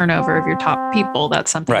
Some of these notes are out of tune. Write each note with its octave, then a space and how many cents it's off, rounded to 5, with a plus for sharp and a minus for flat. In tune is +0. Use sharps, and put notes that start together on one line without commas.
C4 +0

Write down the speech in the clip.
turnover of your top people. That's something right.